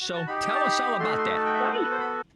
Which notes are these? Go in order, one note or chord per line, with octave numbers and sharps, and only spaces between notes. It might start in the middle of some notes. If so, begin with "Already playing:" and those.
Already playing: F#4
A5
D#4 G4 B5
G5
A5
B5
A3 D#4 F#4 A4 C6
B5
C6
B5
A5
G5
E5
C5
B3 F#4 A4
B4
C5
B5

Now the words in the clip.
So tell us all about that. Right.